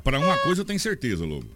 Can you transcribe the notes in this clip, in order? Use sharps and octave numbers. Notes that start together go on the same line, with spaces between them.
C#5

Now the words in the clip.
Pra uma coisa eu tenho certeza, Lobo.